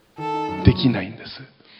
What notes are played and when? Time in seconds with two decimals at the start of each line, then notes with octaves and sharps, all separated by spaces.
0.18 D#3 A4
0.34 D#4
0.48 F#2
0.63 F#3
0.78 A#2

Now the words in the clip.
できないんです。